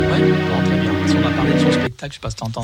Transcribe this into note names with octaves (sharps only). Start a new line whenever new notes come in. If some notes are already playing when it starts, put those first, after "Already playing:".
Already playing: F#2 D#3 D#4 F#4
D#4
F#2 D#3
D4
B3